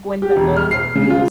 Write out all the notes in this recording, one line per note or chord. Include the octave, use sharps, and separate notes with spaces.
G4
E1
F6
C7
C#3
F4